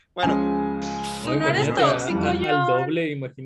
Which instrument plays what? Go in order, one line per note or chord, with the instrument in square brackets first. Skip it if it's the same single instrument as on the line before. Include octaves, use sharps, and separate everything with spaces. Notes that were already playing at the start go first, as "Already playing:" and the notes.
[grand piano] C#2 C#3 F3 G#3 G#5
F2 E3 G3